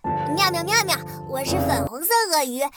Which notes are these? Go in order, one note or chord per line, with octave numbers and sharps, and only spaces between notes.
G#1 G2 D3 F3 A5
F1 F2 C#3 E3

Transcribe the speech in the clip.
：“妙妙妙妙，我是粉红色鳄鱼，